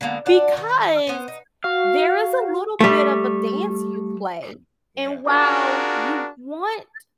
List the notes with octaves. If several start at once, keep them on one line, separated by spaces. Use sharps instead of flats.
D3 G#3 A#3 B3
D4 D5 F#5
D#3
B3 C5
D#4
F#4 F5
G3 A3
D4 F4 F#4 G#4 A#4